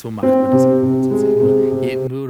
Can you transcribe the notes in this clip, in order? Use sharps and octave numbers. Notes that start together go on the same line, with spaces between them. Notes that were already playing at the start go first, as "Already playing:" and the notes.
C4
C3
C3
G#3
C3
C3